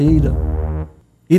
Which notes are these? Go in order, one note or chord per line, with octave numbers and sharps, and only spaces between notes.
A#1 D#2